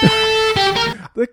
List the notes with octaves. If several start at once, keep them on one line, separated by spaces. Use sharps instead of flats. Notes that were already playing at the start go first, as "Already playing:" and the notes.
Already playing: A4
G4
A#4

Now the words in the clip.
til, det